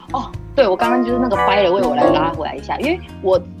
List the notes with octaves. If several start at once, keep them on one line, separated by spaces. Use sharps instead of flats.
F4 D#5
B4 D5 F#5 G#5 B5
B2 F#4
D#3 C4 D4 E4 F4 C#5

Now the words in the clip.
哦，对，我刚刚就是那个掰了，为我来拉回来一下，因为我。